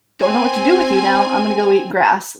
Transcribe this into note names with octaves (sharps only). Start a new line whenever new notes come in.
C4 G#5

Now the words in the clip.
don't know what to do with you now. I'm going to go eat grass.